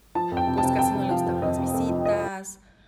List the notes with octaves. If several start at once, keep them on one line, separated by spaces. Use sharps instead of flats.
F3 A5
F2
G5
C3
A5
C3
C3 G5
C3
F3 F5
F2
F2 D#5
C3
F2
F3
D#5